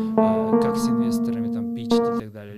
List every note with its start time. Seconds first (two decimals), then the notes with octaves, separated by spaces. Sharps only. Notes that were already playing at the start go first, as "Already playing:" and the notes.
Already playing: A3
0.18 A3
0.53 A#3
1.91 A#3